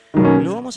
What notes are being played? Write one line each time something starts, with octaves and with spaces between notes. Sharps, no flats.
B2 D#3 F#3 A#3 C#4